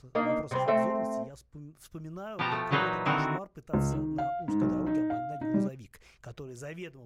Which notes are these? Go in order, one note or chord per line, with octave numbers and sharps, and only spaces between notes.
A#3 D4 D#4
C3 G3 C4
A3 C4 E5
B2 F3 B3 G4 A5 A#5
A3
A#2 E3 F#3 D#4 B4 C5
D3 D#3 C4 D#4 E4 F#4
C#2
D#3
F5
G#2
B1
D#4
F5
D#4
G3